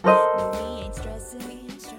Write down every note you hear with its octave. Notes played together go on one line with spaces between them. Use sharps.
A4 A#4 C5 D#5